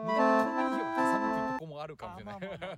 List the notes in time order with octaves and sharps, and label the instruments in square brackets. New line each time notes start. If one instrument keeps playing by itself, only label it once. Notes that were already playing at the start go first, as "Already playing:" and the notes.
Already playing: [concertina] A3
B5
C4 A5
E4
G5
E4
C4 A5
A3